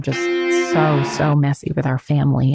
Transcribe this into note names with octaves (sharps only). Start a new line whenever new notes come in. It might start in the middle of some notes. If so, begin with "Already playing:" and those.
C4 F4
D2 C#3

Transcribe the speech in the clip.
just so, so messy with our family.